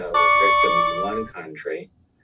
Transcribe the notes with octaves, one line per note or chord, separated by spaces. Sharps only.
D5 C#6